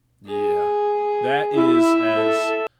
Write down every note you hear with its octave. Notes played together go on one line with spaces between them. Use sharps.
G#4
E4 E5
A4